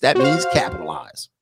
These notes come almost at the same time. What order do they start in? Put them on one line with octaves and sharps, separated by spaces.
F#4 C5 F5